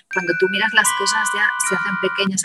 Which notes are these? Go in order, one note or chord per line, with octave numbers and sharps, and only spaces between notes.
G6 D7 E7
F#6
B5 C6 D6 B6 F#7 G7
D6 F#6
F6 A#6 D7